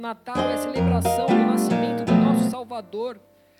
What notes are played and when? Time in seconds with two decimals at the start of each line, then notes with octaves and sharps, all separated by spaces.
0.35 D4 G#4 C5 D#5
0.75 F2 A#4
1.05 A#4 D#5 F5
1.28 G3 A3 B3 D4 F4 G4
1.70 A#2 G#3 A#3 D#4
2.07 B2 F3 F#3 A3 B3 C4